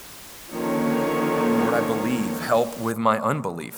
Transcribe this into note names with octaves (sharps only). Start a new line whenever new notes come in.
D3 D#3 F3 A#3 C#4 C#5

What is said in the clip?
Lord, I believe. Help with my unbelief.